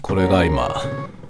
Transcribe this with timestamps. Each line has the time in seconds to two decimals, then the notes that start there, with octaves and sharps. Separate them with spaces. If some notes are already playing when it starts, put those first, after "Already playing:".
0.13 A#2 F#3 C#4 A#4
0.52 C#5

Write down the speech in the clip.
これが今